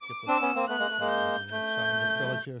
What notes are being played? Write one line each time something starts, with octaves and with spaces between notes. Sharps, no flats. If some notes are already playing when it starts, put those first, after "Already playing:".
Already playing: D6
C4 D4 E6
B3 C#4
A#3 C4
A3 B3 F#6
G#3 A#3
A3
G#3 A#3
G6
A3 G6